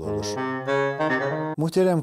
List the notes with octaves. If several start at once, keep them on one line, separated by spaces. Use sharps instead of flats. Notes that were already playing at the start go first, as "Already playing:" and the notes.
G#2
G#2
C3
C#3
D#3
C3
C#3
D#3